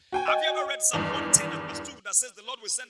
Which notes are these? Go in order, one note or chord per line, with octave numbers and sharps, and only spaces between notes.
F#4 G5 G#5
D#5
G#1 E2 G2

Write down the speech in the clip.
Have you ever read Psalm 110 and verse 2 that says, The Lord will send